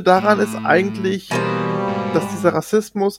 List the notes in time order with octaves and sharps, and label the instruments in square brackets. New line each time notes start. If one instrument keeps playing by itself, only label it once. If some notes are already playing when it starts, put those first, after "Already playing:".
[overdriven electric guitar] A2
[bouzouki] B2 A#3 C5 [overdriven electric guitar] E3 [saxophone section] G3
[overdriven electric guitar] G#2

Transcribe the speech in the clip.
daran ist eigentlich, dass dieser Rassismus